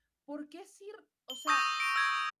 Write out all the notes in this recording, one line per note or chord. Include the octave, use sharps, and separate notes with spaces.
G7
C#6 D#6 E6 G6 A#6 D#7
D7
E6 G#6